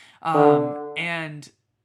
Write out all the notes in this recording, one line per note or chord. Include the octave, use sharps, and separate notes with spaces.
D3